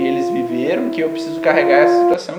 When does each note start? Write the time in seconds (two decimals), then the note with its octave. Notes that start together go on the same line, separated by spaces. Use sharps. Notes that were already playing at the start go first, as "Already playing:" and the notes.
Already playing: F4
0.48 E4
1.58 F4